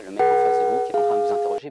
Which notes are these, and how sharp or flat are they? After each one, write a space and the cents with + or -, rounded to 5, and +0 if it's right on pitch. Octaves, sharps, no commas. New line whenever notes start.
G#4 +15 B4 -45 F#5 +25
G#4 +0 F5 +0